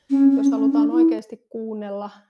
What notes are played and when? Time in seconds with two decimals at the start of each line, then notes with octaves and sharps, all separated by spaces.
0.10 C#4
0.30 C#4
0.51 C#4
0.71 D4
0.90 E4